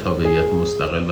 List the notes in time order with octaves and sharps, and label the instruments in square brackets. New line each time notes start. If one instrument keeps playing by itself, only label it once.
[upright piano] G#4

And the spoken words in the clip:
تابعیت مستقل